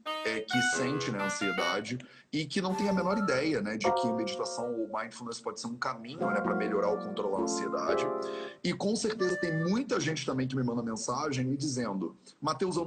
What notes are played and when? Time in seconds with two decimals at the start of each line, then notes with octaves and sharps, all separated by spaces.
0.06 D#4
0.51 F#5
0.73 E2
1.19 D4
1.41 F5
1.58 F#4
2.71 G4 A5
3.08 D5 E6 F6
3.84 F#4 C5 F5 A#5 B5 D6
6.18 F#3 G#3 A#3 F#4 C5 F5
6.44 F#3 A#3 E4 F#4
6.85 D5
7.36 A3 C#4 F4 A4
7.88 F4 G4 G#4 C5 D5 E5
9.20 D5